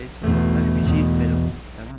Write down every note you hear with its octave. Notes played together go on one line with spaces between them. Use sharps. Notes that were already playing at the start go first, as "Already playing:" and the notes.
E2 B2 A3
E2 B2